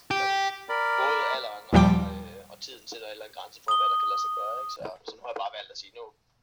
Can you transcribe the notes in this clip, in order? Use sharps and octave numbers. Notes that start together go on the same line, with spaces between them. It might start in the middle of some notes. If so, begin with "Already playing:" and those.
G4
A#4 D5 B5
D#2 A#2 F3 G3 G5 D6
D#6 G7